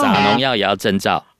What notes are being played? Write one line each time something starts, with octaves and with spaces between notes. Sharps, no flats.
C#3